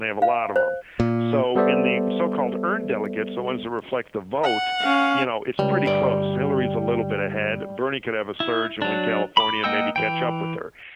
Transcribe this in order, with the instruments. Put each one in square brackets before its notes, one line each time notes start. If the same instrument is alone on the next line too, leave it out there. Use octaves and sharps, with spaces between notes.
[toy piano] F5
C5
[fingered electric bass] A#2
[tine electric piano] G3 B3 A4 C5 D5 E5
[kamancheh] F#5
[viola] C#4 F5
[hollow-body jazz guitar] C#2 [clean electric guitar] G3
[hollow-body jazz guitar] D2 G2 D5
[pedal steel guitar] E4
F#3 D4
B5 D6
A#3 D#5 F#5 G5 E6
E3 G5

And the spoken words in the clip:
they have a lot of them. So, in the so-called earned delegates, the ones that reflect the vote, you know, it's pretty close. Hillary's a little bit ahead. Bernie could have a surge and win California and maybe catch up with her.